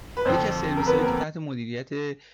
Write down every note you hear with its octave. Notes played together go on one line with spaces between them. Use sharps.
B4
F2 D3 F3 C4 C5
A#4
B3 B4
A#3 A#4